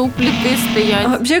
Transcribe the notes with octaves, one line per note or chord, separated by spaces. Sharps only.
D2 A#2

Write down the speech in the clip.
у плиты стоять. А вообще,